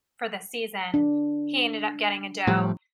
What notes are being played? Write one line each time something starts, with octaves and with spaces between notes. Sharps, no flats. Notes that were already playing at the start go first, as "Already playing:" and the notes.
D4
A2 F3 G3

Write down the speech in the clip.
for the season. He ended up getting a doe,